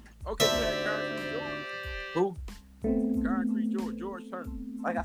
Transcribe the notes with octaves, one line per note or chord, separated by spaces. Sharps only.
D2 G#2 C4 G4 C5 D5 E5
A3 B3 C4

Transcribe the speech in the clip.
Okay, you had Concrete George. Who? Concrete George, George Turner. Like I